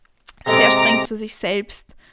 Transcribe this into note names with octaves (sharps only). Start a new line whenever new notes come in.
C3 G#3 A4 A#5 D6